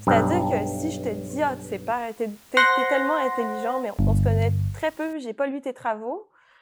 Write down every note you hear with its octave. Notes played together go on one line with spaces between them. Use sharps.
B1 G2
C5 F#5 C6 A#6
G1